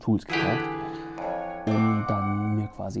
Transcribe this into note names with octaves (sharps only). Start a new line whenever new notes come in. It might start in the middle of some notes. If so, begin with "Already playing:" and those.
D3 E3 E4 G4 G#4 F#5 B5
F2 C#5
C4 F#5 D6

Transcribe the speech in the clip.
Tools gekauft, um dann mir quasi